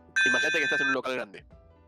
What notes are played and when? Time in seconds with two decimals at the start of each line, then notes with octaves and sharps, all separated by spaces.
0.16 G6 A6 D#7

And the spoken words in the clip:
imagínate que estás en un local grande.